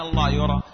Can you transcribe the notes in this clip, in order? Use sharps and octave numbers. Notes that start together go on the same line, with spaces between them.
B1